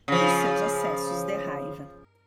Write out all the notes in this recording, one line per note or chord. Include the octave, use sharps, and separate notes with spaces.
C#3 F3